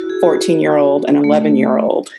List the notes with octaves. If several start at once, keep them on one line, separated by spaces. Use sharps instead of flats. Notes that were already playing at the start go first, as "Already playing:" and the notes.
Already playing: E4 F#4
G#4
F#4
A3